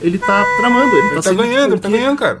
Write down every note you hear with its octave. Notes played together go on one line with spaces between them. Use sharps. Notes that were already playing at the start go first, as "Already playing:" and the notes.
B4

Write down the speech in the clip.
ele tá tramando. Ele, Ele tá, tá sendo ganhando, o ele tá ganhando, cara.